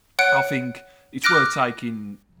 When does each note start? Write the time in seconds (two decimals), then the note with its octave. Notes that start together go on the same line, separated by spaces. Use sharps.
0.19 C#5 F#5 F#6 C#7 D7
1.24 D6 F6 F#6 A#6 D7